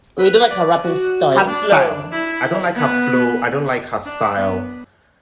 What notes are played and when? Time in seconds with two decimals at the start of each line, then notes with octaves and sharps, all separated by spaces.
0.19 B4
0.50 D5
0.83 F#4
1.47 D4
2.12 E4
2.76 B3
4.05 D4
4.37 B3